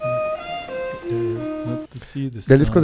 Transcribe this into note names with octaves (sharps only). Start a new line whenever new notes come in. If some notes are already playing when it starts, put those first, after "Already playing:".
Already playing: D#5
F5
C5
F4
D#4